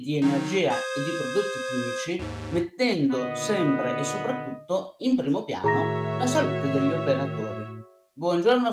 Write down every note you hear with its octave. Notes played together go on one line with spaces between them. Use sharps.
D#3 F#3 D#4
C5 D#6 G#6
D#2 G#2
D#2 A#2 D3 B3 D#5
A2 D#3 F#4 G#4 C#5 E5 A#5 A#6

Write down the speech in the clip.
di energia e di prodotti chimici, mettendo sempre e soprattutto in primo piano la salute degli operatori. Buongiorno